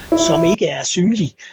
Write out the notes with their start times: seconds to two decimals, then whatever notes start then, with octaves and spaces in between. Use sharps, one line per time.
0.12 E4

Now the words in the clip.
som ikke er synlig.